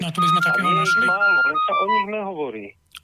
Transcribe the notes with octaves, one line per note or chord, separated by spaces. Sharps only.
D#6
F6
D#6
F6
F6
D#6
D6
B5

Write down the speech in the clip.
No a tu by sme takého našli? málo, len sa o nich nehovorí.